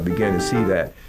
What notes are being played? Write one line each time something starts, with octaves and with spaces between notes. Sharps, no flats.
A4
F2 D#3 G4
G4
D3 F3 F4 A4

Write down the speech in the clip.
began to see that,